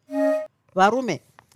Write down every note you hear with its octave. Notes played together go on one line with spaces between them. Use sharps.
C#4 D#5